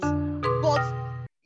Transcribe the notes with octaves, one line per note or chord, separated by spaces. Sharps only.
F2 D3 D4
B2 G#4 B4 C6 D6
G5 D#6 F6 A#6